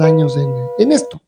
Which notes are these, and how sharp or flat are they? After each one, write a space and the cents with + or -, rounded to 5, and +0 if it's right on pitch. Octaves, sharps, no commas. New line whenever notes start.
B4 -25 F5 +0